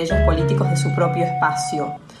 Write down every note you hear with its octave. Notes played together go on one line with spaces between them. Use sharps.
D2 G#3 E5 G#6
C#3 A#4
F#5